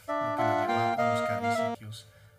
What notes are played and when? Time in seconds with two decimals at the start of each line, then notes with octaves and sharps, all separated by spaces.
0.08 D4 D5 E5
0.38 F4 E5 F#5
0.68 A#3 F5 G5
0.98 A#3 D#5 F5
1.28 A#3
1.43 F5
1.55 A#3 E5